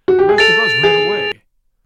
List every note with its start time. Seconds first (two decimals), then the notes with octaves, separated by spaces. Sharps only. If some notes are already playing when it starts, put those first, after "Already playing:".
0.08 F#4
0.19 G4
0.29 G#4
0.38 A4 A6 D7 F7
0.83 G#4